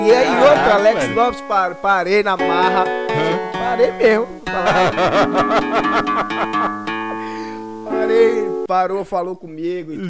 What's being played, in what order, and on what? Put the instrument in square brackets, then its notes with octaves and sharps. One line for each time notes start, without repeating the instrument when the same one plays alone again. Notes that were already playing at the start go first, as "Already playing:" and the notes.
Already playing: [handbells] E4 A4 E5 G#5
[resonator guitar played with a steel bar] F#3
F#3
F#3
A3
C#4
[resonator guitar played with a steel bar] C#4 [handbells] F#4 A4 C#5 F#5 A5
[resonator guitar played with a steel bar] B3
B3
A3
F#3
F#3
F#3
B2
A2
[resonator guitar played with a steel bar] F#2 [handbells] B3 D4 G#4
[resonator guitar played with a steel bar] G#2
A2
A2
G#2
G#2
A2
G#2
A2
[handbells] C#4 F#4 A4